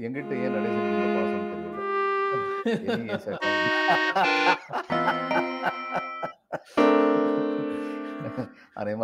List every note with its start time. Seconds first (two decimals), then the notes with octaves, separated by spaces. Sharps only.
0.21 G#3 F4
1.78 G4
3.41 D#4 F#4 D#5
4.23 D4 F4 A#4 B4 G5 A5
4.90 E3 B3 C4 F4 D#5 A#5 E6 B6
5.31 F4 D#5 A#5 D7
6.77 A3 C4 D4 A#4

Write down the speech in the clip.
எங்கிட்ட ஏன் நடேசனுக்கு இந்த பாசம் தெரியல? விட்டு- அநேகமா